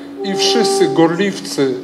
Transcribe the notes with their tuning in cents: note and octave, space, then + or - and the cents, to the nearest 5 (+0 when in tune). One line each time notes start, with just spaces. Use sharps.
G4 +0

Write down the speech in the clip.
i wszyscy gorliwcy